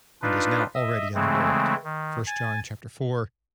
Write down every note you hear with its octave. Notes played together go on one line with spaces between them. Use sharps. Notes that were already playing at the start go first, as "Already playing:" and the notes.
D4 D#4 F4 B4
D#5 E5
C#3 E3 G#3 A3 C4
D#3
G#5 A6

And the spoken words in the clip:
and is now already in the world. 1 John chapter 4,